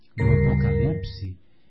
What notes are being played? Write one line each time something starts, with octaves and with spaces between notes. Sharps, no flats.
D2 G2 C#3 A#4 A#6 C7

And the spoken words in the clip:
no Apocalipse,